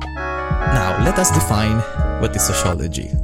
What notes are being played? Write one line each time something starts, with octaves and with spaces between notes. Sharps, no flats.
A5
C#4 F#4 E5 G#5
D5 F#5
A3 C#4 F#4 E5 G#5
G#3 B3 E4 G#4 F#5 A5
G#5
F#5 A5
D5 F#5
C#4 G#4 D5 F#5
C#4 G#4
C#4 G#4 D5 F#5
C#5 E5